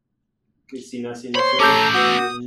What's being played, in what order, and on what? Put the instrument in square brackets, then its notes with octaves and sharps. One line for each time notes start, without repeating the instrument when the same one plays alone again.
[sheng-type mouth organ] C5 [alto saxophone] C#5 [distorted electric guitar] B5 C6
[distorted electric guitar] A3 C#4 [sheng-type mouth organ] A4 A#5 [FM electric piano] D6 E6 G6
[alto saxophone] F#4 [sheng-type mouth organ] D#6